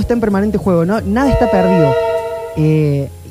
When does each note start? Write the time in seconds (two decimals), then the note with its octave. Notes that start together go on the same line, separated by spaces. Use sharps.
1.20 A#4 E5